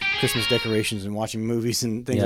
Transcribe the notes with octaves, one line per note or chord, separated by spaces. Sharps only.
G4
G#4
C#5
A#4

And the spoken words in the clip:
Christmas decorations and watching movies and things yeah.